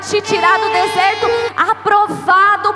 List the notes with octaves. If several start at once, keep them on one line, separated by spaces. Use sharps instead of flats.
A4
G#4
A#4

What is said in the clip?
te tirar do deserto, aprovado